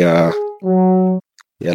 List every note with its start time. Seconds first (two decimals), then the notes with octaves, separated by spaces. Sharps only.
0.19 G#4
0.64 F#3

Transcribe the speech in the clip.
ya ya